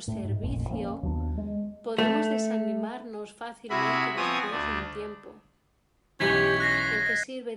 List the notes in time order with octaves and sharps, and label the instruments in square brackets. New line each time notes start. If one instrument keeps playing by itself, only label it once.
[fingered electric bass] A2
G#2
E1 A1 F2 A#2
F3 A#3 B3 C#4
D#2 F#3 B3 D4
G#3
[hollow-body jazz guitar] A3
[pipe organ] C3 E4 F#4 G#4 B5
F3 B3 C4 C#5 G#5 D#6
D2 D4
[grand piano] B1 E3 [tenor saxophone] C#4 [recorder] G4 [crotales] G#6 B6
[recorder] D#5 [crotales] F#6 A#6 C7